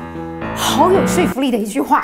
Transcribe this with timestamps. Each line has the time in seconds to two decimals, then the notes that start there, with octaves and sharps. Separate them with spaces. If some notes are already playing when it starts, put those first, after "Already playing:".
Already playing: E2
0.15 E3
0.41 A1
0.69 A2
0.94 B1 B4